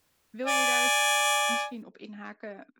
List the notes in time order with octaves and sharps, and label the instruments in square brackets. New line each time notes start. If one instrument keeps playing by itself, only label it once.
[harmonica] D5 G#5